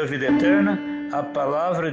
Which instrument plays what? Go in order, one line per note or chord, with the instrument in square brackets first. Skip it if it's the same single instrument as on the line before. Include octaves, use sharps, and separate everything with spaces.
[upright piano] D4